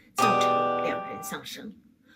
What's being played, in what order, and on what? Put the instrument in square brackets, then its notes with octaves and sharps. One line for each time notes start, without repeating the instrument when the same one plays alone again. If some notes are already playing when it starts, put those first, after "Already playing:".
[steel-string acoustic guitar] E2 B2 D4 [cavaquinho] G4 D#6